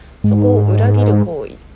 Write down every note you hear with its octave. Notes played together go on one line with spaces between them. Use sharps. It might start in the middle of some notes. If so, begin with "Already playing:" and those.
G#2